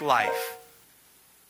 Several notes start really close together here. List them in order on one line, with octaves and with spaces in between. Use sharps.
F#5 A#4 C5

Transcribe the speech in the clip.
life.